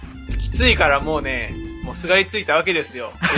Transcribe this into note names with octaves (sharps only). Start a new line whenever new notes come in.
C4
G1
D2
D#1
D#4
G1
E4
F3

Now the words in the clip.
きついからもうね、もうすがりついたわけですよ。